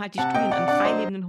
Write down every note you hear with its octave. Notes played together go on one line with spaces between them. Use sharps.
C3 F#5 A5
C3 D#5 G5
C3 D5 F#5
D4 D5 F#5
F#3 C5 D#5